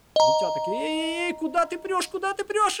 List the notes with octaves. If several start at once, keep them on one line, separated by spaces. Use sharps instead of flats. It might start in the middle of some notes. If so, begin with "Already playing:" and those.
D#5 A#5